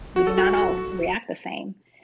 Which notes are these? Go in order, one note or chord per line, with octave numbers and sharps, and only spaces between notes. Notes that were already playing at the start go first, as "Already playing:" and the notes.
F#4
A4
F#4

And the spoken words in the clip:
We do not all react the same.